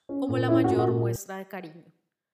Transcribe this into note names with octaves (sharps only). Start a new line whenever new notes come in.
C#4
A#2
C#4 E4
F#4
A#2
F#4
A#2